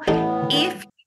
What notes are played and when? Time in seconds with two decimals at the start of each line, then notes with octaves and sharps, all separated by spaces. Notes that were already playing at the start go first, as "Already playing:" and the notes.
0.08 A1 A2 B3 D#4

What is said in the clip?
Mm-hmm. If